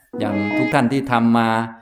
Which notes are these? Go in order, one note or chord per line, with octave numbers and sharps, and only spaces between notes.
B3
C#4
D#4 G#4
D#4